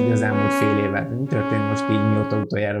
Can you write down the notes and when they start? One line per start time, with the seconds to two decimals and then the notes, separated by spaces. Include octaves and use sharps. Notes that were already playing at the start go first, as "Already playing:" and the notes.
Already playing: B3
0.30 C#4
1.30 C#4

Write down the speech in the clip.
így az elmúlt fél évet? Mi történt most így, mióta utoljára